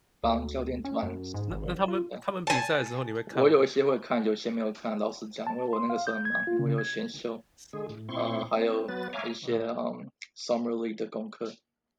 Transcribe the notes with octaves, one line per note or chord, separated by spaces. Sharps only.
D2
C#4
F#2
G#2
G#1
F4
G#5 A5
A5
C6
F5
G6
G#6
F4
C#3
G#6
D3 G#3 G#4
A2
A#2 C4 E4 C6 C#6
C4
F#3 B3 B4 A6
C#5 E5 F5 G#5 A#5 D6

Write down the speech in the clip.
帮教练团，那那他们他们比赛的时候你会看吗？我有一些会看，有些没有看。老实讲，因为我那个时候很忙，因为有选秀，呃，还有一些嗯 summer league 的功课。